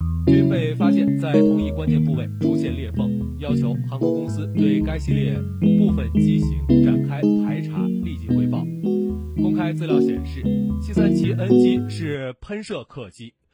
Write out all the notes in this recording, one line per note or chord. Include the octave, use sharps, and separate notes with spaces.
E2
C#3 F#3 C#4 E4
B2
G#3 C#4
C#3
G#3 D#4 A#4 C#5
D#2
D#3 A#3
G#2
D#3 A#3 C#4 E4
E2
B2 G#3 B3
D#2
C#3 F#3 A#3
B2
A#3 E4 G#4 B4
G#2
E3 G#3 D#4
C#2
C#3 G#3
F#2
E3 G#3 B3
D#2
D#3 G#3
C#2
C#3 G#3 B3 E4
C#3
G#3 D#4 G#4
D#3
F#3 A#3
E2
B2 G#3 B3 D#4
E3
G#3 B3 F#4
D#2
D#3 G#3 D#4
D#3
A#3 C#4 F#4
D#2
C#3 G#3 B3
D#2
D#3 F#3 A#3 E4
A#2
G#3 B3 F#4
G#2